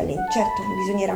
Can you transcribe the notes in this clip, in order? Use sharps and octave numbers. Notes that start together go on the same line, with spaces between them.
F#5
A5
B5
B5
B5